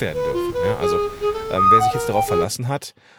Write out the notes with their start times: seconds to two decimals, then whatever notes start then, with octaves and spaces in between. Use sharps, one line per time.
0.14 B4
0.33 F4
0.53 B4
0.80 G#4
1.21 G#4
1.33 A4
1.57 D#6
1.80 F#5
1.92 A#4
2.13 G5
2.27 G#4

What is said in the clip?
werden dürfen. Ja, also ähm, wer sich jetzt darauf verlassen hat,